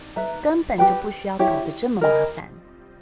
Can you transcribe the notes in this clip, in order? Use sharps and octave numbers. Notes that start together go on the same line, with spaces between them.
B4 E5 A#5
G4 B4 G5 B5
E4 G4 C#5 G5
A#4 D#5 G#5 B5